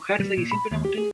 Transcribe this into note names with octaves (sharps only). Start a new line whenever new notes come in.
G3
A#2
B5
D#2
G4
G#4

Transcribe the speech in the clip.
hashtag y siempre éramos trending